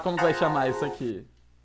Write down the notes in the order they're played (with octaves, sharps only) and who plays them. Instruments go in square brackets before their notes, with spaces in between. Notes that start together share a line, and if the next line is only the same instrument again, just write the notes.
[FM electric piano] F4 G#4 C5 F#5 A5 A#5